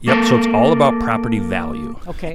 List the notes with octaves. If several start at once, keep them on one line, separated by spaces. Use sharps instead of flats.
A#3 A4 A#4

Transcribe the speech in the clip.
Yep. So it's all about property value. Okay.